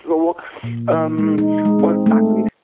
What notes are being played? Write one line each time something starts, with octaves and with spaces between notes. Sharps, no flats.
A#2
E3
G#3
D#4
G#3
C4
A3